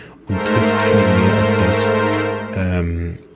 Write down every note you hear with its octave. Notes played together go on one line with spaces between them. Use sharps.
G#2 A3 A#4 C5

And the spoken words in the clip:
und trifft viel mehr auf das, ähm,